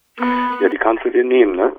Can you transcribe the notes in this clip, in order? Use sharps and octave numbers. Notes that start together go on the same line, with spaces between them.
B3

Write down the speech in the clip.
Ja, die kannst du dir nehmen, ne?